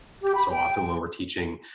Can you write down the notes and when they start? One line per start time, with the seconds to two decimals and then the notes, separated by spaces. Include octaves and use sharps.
0.22 G4
0.36 B5
0.50 G5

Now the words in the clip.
So often when we're teaching